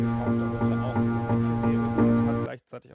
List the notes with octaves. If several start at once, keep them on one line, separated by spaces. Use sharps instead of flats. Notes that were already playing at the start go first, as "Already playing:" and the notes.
Already playing: A#2
A#2
A#2
A#2
A#2
A#2
A#2 A#3 D4